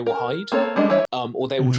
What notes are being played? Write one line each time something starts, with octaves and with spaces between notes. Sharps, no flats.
A#4
A#3 C4 A4 C#5
G3 G#3 D4 B4 D#5
E3 C#5 E5